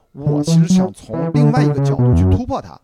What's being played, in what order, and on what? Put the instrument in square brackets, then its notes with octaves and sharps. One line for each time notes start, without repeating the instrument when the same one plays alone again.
[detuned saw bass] D3
E3
F#3
E3
D3
D3
C#3
B2
E2
F#2